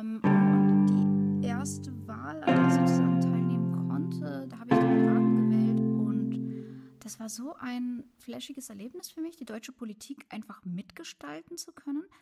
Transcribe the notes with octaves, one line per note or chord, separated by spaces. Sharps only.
G2 D3 G3
C3 F3 C4 F4
C3 A3 F4